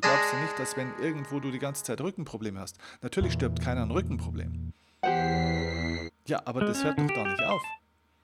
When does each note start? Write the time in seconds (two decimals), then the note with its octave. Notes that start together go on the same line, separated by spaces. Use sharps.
0.03 G#3 D4 D5 D#5
3.21 E2 A#2 E3
5.03 E2 G4 C5 F#5 B6 C7
6.61 G#3
6.75 C#4
6.98 D3
7.09 G4
7.25 G4
7.39 E5
7.51 C6
7.64 A5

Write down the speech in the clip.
glaubst ja nicht, dass wenn irgendwo du die ganze Zeit Rückenprobleme hast, natürlich stirbt keiner ein Rückenproblem. Ja, aber das hört doch da nicht auf.